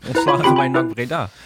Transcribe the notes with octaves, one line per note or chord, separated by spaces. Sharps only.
E4 B4 A#5
F4 C#5 B5
C4 F4 G4 B5 D7
G#5 B5
E4 B4